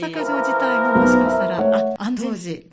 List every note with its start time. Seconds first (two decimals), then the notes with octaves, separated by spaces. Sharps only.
0.14 E3 F3 A#4
0.95 B1 B3 B4
1.26 E5
1.58 A3 C#5 F#5